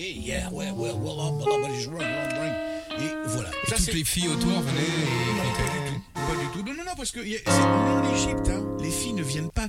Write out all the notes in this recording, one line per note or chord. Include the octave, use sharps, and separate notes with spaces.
D2
F#3
G3
A#2
G#2
D3
G#4
D#4 E5
D#4
C#5
F3 A#3
F2 A#2 D#3 E3
F2 F3 A4 A#5 C6 E7
E2 F4 A4 A#6
G#2 F3 C#4 F4